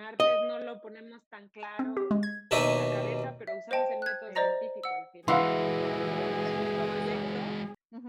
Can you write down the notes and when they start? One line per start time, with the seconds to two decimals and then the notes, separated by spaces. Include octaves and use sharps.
0.20 D#5
1.63 G#5
1.79 C4
1.97 G4
2.11 G#3
2.23 G#6
2.51 D#2 B2 D4 D#4 E5 D#6
3.47 E5
3.71 C5 D#5 G5 A5
4.02 F#6 G#6
4.35 C5 D5 D#5 A#5 A#6
4.84 F#5 E6
5.28 E3 G#3 F#4 G#4 F5 F#5 C6